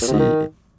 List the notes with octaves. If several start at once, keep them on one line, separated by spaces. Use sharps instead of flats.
A#2
C3
G#2
D#3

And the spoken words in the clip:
C'est